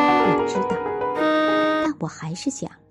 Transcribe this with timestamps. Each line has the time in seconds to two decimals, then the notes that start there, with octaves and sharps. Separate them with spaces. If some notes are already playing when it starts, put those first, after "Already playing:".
Already playing: B3 D4
0.08 F#4
0.20 A#4
0.24 G#4
0.39 A#4
0.55 B4
0.70 A#4
0.86 G#4
1.01 B4
1.16 D#4 A#4
1.48 G#4